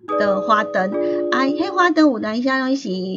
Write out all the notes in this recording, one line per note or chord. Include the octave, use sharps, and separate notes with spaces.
D#4 G#4 B4 D5 D#6
D4 F4 G#4 D5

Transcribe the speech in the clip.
的花灯，啊，迄花灯有当下拢是